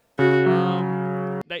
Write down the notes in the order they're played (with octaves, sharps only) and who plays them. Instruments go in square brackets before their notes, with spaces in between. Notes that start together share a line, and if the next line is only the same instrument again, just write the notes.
[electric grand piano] C#3 [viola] F#4
[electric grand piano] F#3